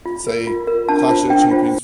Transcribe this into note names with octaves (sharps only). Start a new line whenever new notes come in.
F4
A#4
F4
A#4
D4 A5
F4 C5
D4 G5
F4 C5